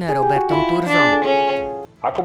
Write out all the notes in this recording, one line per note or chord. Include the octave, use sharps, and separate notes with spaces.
G#4
G4
F#4
E4 F4
D4 F4
G#4
A4
C#4 G#4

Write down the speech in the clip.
Robertom Turzom. Ako